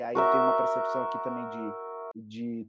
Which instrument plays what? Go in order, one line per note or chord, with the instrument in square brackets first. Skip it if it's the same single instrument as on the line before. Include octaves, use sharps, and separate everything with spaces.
[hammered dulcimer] F#4 A#4 E5